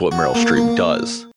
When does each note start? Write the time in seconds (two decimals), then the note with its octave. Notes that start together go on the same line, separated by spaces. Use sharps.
0.12 F#4
0.34 A#3
0.57 A#3